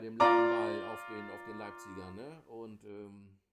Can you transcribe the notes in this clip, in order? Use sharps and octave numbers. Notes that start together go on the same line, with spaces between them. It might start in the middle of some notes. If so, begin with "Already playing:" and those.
F4 D5 A#5 D6